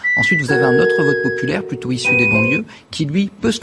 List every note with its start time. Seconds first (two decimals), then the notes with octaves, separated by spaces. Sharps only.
0.04 B6
0.48 F#4 A4 A#4 G#6
2.04 B3 G4 B4 D#7
2.34 C5